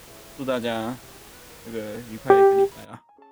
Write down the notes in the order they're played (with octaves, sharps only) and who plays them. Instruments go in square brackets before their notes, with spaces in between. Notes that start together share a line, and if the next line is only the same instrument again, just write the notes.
[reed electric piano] G4